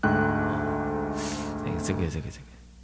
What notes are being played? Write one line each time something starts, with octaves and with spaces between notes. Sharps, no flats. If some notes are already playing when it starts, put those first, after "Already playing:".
D2 G#2 A3 G5 F#6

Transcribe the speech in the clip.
啊，那个这个这个这个。